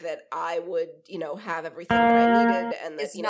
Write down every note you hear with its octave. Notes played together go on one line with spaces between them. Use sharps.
A#3